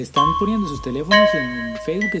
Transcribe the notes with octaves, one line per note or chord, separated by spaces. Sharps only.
C6 C#6
D#5 C6 G#6 A#6 C#7 F#7
B6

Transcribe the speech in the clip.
están poniendo sus teléfonos en Facebook, que